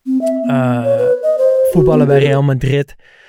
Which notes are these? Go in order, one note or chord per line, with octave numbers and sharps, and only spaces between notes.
C4
E5
B3
C#5
B4
D#5
C5
F#4
B3
G#4
A4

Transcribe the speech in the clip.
uh, voetballen bij Real Madrid,